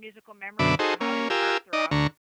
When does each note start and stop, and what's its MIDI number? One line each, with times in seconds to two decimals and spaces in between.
0.59 0.75 42
0.59 0.75 47
0.59 0.75 50
0.59 0.75 76
0.59 0.75 83
0.59 0.75 86
0.79 0.94 63
0.79 0.94 66
0.79 0.94 68
0.79 0.94 69
0.79 0.94 72
1.01 1.28 58
1.01 1.28 61
1.30 1.57 65
1.30 1.57 67
1.30 1.57 70
1.30 1.57 80
1.30 1.57 88
1.73 1.86 63
1.73 1.86 74
1.73 1.86 75
1.91 2.07 38
1.91 2.07 50
1.91 2.07 82
1.91 2.07 85